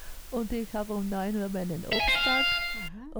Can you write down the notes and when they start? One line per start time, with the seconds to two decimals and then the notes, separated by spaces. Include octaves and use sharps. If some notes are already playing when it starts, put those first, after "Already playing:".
1.92 E5
2.00 G#5
2.07 C5
2.15 F5